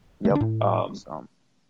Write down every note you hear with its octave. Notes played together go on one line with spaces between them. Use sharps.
A3
D3
D4
A2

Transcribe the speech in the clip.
Yep. Um, So,